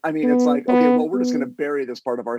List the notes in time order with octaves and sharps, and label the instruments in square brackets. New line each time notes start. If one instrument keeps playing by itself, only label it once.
[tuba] B3
B3
B3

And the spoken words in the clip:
I mean, it's like, okay, well, we're just going to bury this part of our